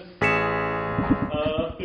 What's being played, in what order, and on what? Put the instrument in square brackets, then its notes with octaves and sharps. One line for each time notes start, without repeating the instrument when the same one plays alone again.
[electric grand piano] A1 G#4 B6 C#7 E7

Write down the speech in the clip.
äh,